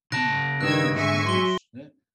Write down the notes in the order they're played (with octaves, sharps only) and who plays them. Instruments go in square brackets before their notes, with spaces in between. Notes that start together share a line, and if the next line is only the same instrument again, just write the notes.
[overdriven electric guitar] C#3 A5 [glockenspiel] F#6 A#6 D7
[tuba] G2 [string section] D#3 E6 G#6 [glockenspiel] F#6
[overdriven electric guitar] G#2 [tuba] D3 [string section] E5 G#5 C#6
[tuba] F#3 [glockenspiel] C6 G7